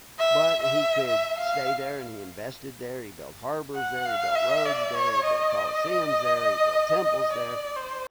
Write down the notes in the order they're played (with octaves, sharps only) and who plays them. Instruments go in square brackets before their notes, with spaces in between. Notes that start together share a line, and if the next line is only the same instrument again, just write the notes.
[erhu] E5
E5
E5
F5
F#5
F5
E5
D5
C#5
D#5
D5
C5